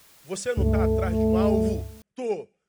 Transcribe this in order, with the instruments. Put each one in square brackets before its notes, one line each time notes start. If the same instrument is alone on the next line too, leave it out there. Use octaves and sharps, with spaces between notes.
[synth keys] C#2 G2 [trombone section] A3